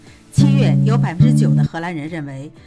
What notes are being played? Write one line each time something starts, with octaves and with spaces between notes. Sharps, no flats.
C#3 G3 C#4
D3 A3 D4